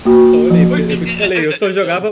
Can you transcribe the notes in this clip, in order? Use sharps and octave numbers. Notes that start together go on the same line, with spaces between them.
A#3 F#4
F3